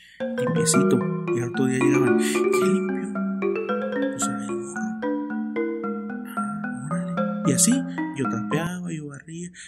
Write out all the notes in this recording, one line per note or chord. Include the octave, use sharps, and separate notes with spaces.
A#3 C5
B4
E3
A#4
G3 F#4
E3
F4
A3
D4 F4
F#4
A3 F4
F4 F#4
G4
F#4
G3
C4
G3
F4 G4
A4
G#3 B4
C5
C#4 B4
C5
G#3
F4
A3
D4 B4
A3
E4 A#4
G#3
B3
G#3
B3
F3
G#3 C5
F3
C4
D#4
G#3
E3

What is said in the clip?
limpiecito. Y otro día llegaban, ¿quién limpió? Pues el morro. Ah, órale. Y así, yo trapeaba, yo barría.